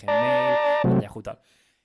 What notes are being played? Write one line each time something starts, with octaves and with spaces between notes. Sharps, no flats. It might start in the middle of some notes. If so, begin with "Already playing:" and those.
D5 A5 A#5
C3 F#3 A3